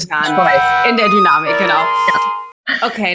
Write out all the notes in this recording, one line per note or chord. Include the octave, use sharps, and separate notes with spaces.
B4 E5 F#5 G5
D#6
E4 A#4 D5
G#4 A#4 C6